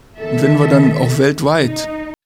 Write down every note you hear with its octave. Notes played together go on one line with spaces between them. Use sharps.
E2 D#3 A4 E5
D#4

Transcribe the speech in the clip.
Und wenn wir dann auch weltweit